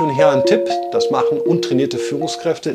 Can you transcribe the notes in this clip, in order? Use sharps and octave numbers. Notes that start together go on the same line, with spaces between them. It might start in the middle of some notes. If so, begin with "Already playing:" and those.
Already playing: A#5
C#5
F4
F5
A#4
A#4
F4
F4
A#4
F5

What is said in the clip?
und hier ein Tipp, das machen untrainierte Führungskräfte,